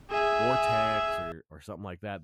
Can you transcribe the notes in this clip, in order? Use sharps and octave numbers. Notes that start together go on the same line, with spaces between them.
G#4 E5